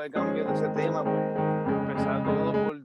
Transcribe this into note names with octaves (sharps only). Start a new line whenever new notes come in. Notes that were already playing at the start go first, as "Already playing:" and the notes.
F3 G#3 C#4 G#4 C5
D#3 G#3 C4
D#3 G#3 C4
D#3 G#3 C4
D#3 G#3 C4
F2 C#3 G#3
F2 C#3 G#3
F2 C#3 G#3
G#3